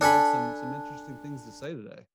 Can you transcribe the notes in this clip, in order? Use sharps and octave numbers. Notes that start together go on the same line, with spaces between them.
D4 A4 G#5 B5